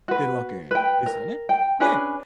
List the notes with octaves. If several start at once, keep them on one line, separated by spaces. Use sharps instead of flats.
F#4 B4
B4 G5
A#4
G5
C#4 D4 G#4 B4